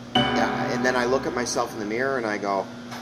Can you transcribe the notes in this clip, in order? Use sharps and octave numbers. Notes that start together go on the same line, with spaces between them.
C#2 B2 D5 F#5 F#7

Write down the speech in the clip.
yeah, and then I look at myself in the mirror and I go,